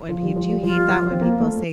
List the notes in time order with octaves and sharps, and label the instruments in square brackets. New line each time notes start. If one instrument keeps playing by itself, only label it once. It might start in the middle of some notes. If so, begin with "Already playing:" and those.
[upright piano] F3
G3
F3
G3
[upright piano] F3 [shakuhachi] F4
[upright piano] G3
F3
C4
A#3
A3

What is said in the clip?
when people. Do you hate that when people say